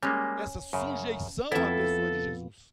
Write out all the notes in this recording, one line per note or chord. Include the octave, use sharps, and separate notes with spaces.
G3 G#3 A#3 C#4
F#2 C#3
F2 B3 E4 A4 E5